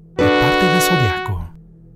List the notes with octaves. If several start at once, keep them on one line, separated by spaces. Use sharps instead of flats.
D4 F#4 A4 B4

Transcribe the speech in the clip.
de parte de Zodiaco.